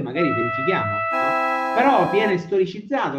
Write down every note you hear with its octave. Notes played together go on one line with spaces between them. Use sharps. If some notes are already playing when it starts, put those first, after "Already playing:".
E5
C4 E4 G#5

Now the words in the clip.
magari verifichiamo, no? però viene storicizzato,